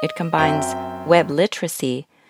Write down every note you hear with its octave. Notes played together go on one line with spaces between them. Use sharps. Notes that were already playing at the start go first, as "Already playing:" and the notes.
Already playing: D#5
F#2 F#3 C4 E5 G5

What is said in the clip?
it combines web literacy